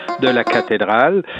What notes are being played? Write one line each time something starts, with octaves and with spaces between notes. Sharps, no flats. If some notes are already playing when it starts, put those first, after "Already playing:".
Already playing: F#3 D#4
F4
F#4
F4
F#4